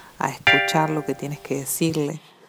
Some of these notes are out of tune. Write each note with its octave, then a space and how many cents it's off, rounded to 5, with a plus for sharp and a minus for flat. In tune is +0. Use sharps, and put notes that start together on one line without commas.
G4 +10 D5 +0 F5 +0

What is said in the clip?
a escuchar lo que tienes que decirle